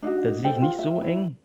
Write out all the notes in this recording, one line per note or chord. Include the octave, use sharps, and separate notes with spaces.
D4 D#4 F4 F#4
A4 C5 G5
F4
E5
E4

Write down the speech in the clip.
da sehe ich nicht so eng.